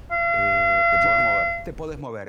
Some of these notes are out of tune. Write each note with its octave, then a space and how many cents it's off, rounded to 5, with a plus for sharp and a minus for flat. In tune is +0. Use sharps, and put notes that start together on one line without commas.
F5 -40